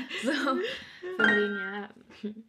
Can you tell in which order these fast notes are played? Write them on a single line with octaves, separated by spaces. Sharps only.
F6 G6 A#6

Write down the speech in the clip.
so, von wegen, ja.